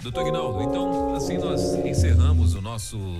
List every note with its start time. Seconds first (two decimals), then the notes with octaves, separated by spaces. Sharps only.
0.14 D#2 F#4 C5
0.55 C#4 G#4 A4
1.20 F#2 D3 F3
1.98 E2